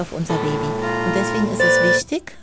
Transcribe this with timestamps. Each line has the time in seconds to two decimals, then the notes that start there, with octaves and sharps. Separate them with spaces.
0.29 A#2 A4
0.82 F4 A#5
1.60 B4 C5 D5 A6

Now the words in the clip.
auf unser Baby. Und deswegen ist es wichtig,